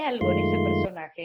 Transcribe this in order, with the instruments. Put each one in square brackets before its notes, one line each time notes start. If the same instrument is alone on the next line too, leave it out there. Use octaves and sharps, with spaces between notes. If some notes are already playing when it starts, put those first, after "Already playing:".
[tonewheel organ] F#2 D#3 G#3 A3 F4 C6